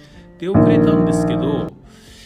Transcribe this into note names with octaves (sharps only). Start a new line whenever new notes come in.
A#1 D#3